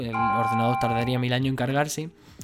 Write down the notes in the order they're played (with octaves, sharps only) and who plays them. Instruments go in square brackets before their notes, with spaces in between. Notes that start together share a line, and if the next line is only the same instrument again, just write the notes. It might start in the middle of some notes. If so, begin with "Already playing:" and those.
[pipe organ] G5 [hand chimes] G#5 C6 F6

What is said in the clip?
El ordenador tardaría mil años en cargarse,